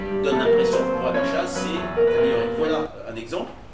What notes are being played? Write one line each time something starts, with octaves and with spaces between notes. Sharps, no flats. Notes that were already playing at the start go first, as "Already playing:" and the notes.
Already playing: G2 G3 G4
G3
D2 A3 A4
A#3 A#4
F#3
B3 B4
A#2 C4 C5
F3
B1 C#4 C#5
B3
F#3 B3 B4
E2
A#3 A#4
B4
A#2 A#3 A#4
B3
D#3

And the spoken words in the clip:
donnent l'impression que le pouvoir d'achat s'est amélioré. Voilà un exemple